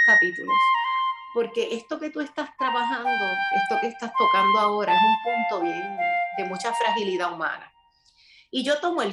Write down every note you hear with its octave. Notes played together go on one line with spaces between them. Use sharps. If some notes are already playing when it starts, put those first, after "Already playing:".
Already playing: A#6
C6
A#5
C6
C6
A#5
G5
C6
A5
F5
G5
F5
G5
A#5